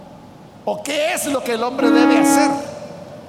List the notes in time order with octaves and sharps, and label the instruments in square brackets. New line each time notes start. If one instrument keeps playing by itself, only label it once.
[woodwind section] C#4 [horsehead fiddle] D#4